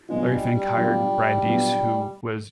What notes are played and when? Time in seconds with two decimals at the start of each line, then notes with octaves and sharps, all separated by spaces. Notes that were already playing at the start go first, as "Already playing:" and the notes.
0.09 A#2 F#3 G#3 B3 D4 F4
0.32 G3
0.54 G3
0.77 A#2 F#3 B3 D4 F4
1.44 A#2 F#3 B3 D4 F4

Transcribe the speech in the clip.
Larry Fink hired Brian Deese, who was